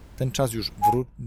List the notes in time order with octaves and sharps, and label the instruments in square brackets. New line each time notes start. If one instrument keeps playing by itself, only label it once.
[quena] G#5